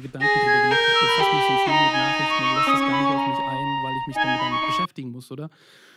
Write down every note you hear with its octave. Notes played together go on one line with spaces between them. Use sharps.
G#4 A#6
G#6
A#4 G6
G6
E6
B5
G4
D#4 A#5
G#5
A#5
C#6
C#6
E6
C#4 D#6
C#6
B5
C#6
A#5
D#4 G#5
G#5
B5
C#6